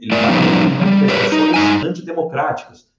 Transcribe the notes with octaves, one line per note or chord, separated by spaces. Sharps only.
A3 A#4 D5
F3 G3 B3 C#4 D#4
F3 G3
G4 A#4 B4 C#5
D#4
G2 D#4 G#5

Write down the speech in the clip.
ele estava indo em manifestações antidemocráticas.